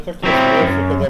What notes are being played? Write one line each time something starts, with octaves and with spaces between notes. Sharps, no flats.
F#3 C4 E4
F#2